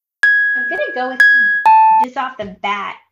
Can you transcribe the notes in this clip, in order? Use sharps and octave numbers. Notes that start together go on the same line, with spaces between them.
G#6
G#6
A5